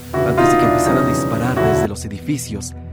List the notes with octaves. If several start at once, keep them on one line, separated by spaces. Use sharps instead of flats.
D2 C#3 E3 E4 F#4
D#4 F4
D4 E4
F2 C#3 E3 G3 C#4 D#4
E1 D2 D3 F#3 E4 F#4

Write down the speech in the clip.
antes de que empezaran a disparar desde los edificios